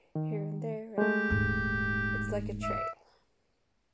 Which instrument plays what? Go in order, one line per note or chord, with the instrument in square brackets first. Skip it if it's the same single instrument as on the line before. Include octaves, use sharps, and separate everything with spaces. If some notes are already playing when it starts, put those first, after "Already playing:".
[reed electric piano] D#3
[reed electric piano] G#3 A3 [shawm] G4
[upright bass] D#1 G#2
[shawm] E5